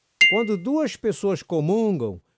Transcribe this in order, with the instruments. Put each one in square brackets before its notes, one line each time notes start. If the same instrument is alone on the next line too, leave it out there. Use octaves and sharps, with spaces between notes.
[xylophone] C7 F7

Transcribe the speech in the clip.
Quando duas pessoas comungam,